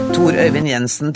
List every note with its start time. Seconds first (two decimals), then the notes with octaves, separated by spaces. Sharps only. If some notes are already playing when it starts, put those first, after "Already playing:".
Already playing: A2 C4
0.09 F4
0.25 F3
0.39 A2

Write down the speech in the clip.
Tor Øyvind Jensen.